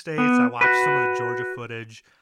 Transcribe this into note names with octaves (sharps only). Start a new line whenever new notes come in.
B3
F#4 B4